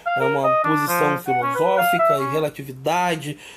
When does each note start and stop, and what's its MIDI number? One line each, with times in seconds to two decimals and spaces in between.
0.06 0.18 77
0.20 0.35 70
0.44 0.64 75
0.64 0.87 62
0.88 1.15 53
1.27 1.42 78
1.43 1.54 61
1.55 1.75 71
1.78 1.97 77
1.99 2.14 76
2.19 2.39 61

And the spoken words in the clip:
é uma posição filosófica e relatividade